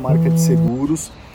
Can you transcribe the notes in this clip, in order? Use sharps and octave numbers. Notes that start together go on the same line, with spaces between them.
D3
E3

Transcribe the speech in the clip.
marca de seguros.